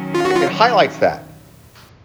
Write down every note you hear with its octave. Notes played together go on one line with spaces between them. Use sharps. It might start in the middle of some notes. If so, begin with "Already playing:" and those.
Already playing: D#3 F#3 C#4
F4
F#4
F4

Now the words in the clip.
It, it highlights that.